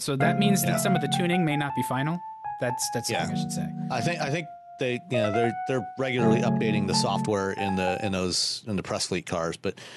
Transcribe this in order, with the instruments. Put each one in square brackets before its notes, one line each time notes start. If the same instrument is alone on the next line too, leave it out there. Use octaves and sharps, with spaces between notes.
[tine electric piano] C#3 F3 A3 F5
E5
F5
F#5
G5
F#5
G#5
A5
G#5
A5
G#5
G5
D#3 F#3 A#3 F#5
F5
D#5
E5
F5
F#5
C#3 F#3 A3 G#5
A5
G5
G#5
G5